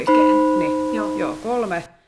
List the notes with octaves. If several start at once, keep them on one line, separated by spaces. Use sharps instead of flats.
D#4 C5 B5